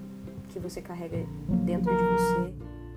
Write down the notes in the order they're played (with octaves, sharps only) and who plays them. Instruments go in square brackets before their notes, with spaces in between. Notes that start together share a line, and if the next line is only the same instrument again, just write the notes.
[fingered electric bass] F3 F#3 A#3
[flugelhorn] A#4